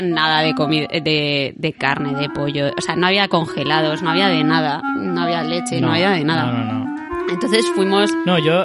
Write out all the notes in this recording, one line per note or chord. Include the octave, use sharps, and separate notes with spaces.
A#3
B3
C4
A#3
B3
C4
C#4
D#4
E4
F4
F#4
E4
F#4
F4
E4
D4
D#4
C#4
C4
C#4
C4
A#3
B3
D4
C#4
C4
B3
C#4
C4
B3
C4
D4
D#4
F4
F#4
F4
F4
F4
E4
E4
F4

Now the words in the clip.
nada de comida de, de, carne de pollo o sea no había congelados no había de nada no había leche no, no había de nada no no no entonces fuimos, no, yo...